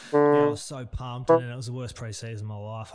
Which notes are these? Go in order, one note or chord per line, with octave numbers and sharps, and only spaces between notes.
D3
E3